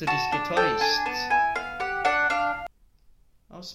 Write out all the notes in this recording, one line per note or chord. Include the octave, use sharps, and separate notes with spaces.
F#4 A5
D4
A4 G5
D4 G#5
B3 A5
E4 G#5
B3 F5
G4 F#5
D4 F#5
D4 F5